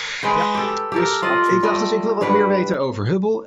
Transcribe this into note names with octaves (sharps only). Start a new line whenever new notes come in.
G#3 B4 G5
G4 A4
G4 A4 A#4
F4 D5 D#5
G3 A3 D#5
G2 G3 B4 F#5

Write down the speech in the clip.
Ja. Dus Absoluut. ik dacht dus ik wil wat meer weten over Hubble.